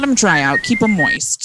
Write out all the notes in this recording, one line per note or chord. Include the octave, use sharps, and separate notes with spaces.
G#6
A6
G#6
A#6
B6
C7
C7
A#6